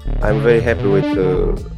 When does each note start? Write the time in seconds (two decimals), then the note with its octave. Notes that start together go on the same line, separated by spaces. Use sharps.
0.05 D1
0.30 C#3
0.49 D3
0.62 E2
0.79 B2
0.90 D3
1.02 D4
1.21 D3
1.36 D#1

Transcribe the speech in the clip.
I'm very happy with uh,